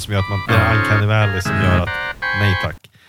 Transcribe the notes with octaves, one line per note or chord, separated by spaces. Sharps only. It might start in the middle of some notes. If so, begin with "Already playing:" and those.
B5 D6
C#4 D#4 F4 A4 C5 C#5
G#4 A#4 F5
G#2 C3 D#3 G#3 E5
C5 D5 F#5 A#5
C5 G5 G#5 B5 C#6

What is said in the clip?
som gör att man, det Ja. är uncanny valley som gör Mm. att nej tack.